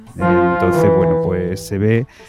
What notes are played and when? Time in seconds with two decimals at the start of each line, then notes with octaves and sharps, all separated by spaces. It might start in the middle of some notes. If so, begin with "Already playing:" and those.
0.21 F3 F4
0.71 E3